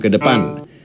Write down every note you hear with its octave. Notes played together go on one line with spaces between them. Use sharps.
D3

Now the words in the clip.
ke depan.